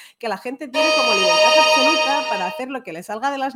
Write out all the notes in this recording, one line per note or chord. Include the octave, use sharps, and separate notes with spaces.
D#5 A#5